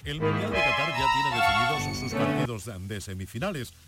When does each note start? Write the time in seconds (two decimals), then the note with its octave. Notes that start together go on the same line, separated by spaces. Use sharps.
0.20 G#2 D#3 A#3 E4
0.53 D5 E5 G#5 C6
0.93 A#5 B5 E6
1.32 F5 F#5 A5 C#6 E6
1.76 G1 C#7
2.12 D3 A3 B3 C#4